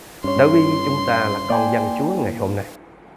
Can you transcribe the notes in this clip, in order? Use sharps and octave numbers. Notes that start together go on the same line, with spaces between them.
G2 C#4 C#5 C6
A#3 D5 G5 G#5